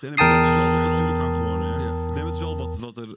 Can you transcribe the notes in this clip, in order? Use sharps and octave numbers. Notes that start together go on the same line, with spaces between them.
E2 A#4 G5 A5 D#6 C7